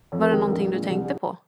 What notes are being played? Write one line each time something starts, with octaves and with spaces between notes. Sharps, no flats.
F2 C#5
A#4
D#3 G#3 G4
A#1
A#2 G#3
C2 G#4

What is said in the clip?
Var det någonting du tänkte på?